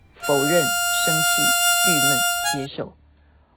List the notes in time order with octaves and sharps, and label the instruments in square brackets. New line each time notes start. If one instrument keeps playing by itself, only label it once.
[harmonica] F5
G#5